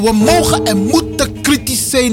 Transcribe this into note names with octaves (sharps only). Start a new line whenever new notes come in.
G#2 G#3 A3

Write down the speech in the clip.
we mogen en moeten kritisch zijn